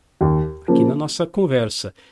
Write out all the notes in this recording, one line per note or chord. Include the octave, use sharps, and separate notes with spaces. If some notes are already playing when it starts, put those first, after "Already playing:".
D#2
C#3 F3 A#3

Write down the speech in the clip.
Aqui na nossa conversa,